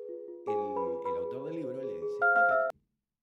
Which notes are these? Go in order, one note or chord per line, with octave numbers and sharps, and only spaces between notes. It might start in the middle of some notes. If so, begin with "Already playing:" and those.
Already playing: G#4 B4
F4
F4
G#4 C5 G#5
G#4
B4 B5
F4
G#4 B4 B5
G#4
C5
C5
G#4
G#4
C5 F5 F6
F5 F6
C5
E5 E6